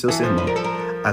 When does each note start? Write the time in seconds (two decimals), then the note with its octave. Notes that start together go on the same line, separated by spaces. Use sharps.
0.08 E3 A4
0.23 F3
0.38 B4
0.47 A#4
0.56 A4
0.64 A#4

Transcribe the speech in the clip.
seu sermão: a